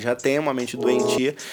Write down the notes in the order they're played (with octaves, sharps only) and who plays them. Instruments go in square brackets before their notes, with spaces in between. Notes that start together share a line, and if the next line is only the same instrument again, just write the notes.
[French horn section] B2 A3 E4 G#4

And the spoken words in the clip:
Já tem uma mente doentia.